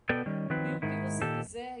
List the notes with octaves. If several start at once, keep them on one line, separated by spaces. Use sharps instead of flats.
B2 B3 A4 D5 G5
D#3 G3 C#4
D#3 F3 F#3 C4 B4
G#2 D#3 E4
A#2 D#3 G4 A4